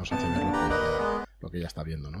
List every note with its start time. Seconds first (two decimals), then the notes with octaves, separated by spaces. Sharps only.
0.11 C3 B3 A5
0.35 A#2 D3
0.53 G4 B4 A#5
0.70 A#4 B4 D5 D#5
0.98 G#3 B3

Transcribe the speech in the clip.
nos hace ver lo que ella lo que ya está viendo, ¿no?